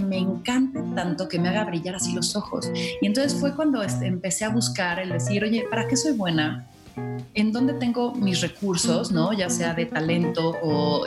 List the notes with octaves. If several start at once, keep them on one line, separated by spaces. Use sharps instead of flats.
A#2 F3
A#2 F3 A#3
B3
D4
D#4
A#2 F3 F4
A#2 F3
A#2 F3 B4
A#2 F3
B2
B2
B2 D5
D#5
D#5
D5
B4
G#4
B2 A#4
B2
B2 G#4
B2 A#4
B2 B3
A#2 F3 A#3
A#3
A#2 F3 B3
B3
A#3
B3
A#2 F3 D4
A#4
B4
D5
A#2 F3 A#4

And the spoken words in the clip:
me encante tanto, que me haga brillar así los ojos. Y entonces fue cuando empecé a buscar el decir, oye, ¿para qué soy buena? En dónde tengo mis recursos, ¿no? Ya sea de talento o